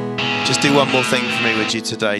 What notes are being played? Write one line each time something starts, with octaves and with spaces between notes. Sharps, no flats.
C3 C#4
B2
D#3 C4